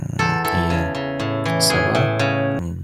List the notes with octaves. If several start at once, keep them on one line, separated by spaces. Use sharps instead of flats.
E2 A4
E3 A4
C#3
C#3
A2
E3
A2 G#4
A2
C#3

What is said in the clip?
И сова